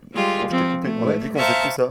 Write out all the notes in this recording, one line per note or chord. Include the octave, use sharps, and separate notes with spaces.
G3 G#3 F4 G4
F3 C4
A3
C5 E5 F5 A5 A#5 C#6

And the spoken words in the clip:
Oh, je t'ai coupé. On Ouais. a dit qu'on faisait plus ça.